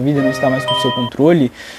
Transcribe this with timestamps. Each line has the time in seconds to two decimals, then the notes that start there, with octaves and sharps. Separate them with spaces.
0.14 C3 D#5
0.68 B5 G7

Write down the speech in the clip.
vida não está mais no seu controle,